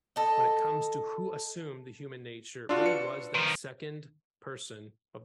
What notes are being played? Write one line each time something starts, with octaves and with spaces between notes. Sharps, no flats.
A4 D#5
D4 F4 F#4 D5 C6 E6
B4 C#7
D#3 F3 C6